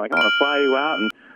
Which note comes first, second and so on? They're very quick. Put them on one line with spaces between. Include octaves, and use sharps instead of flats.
F6 D7 F#7